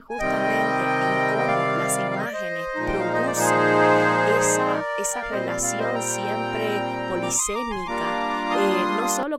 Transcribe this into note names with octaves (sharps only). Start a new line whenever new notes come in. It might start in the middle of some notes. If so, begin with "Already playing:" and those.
G#5
C3 D#3 G3 C4 D#5 G5
D#5
D5 F5
F5
D#5
D5
C5 D#5
A#2 F3 G#3 D#4
G5
F5
D#5
D5
G#4 C5
A#4 D5
G5
F5
A#2 G3 C4 C5 D#5
D5 F5
D5 F5
C5 D#5
G5 A#5
A#5 D6
C6 D#6
A#5 D6
G#5 C6
G3 A#3 D4 F4 A#5 D6
C6 D#6
C6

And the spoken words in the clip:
justamente en cómo las imágenes producen esa, esa relación siempre polisémica, eh, no solo